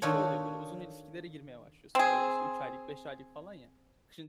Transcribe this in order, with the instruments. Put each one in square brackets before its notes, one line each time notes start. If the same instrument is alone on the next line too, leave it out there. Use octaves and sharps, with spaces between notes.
[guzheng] D#3 D4 F4 F#4 A4 C#5
[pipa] C4 G#4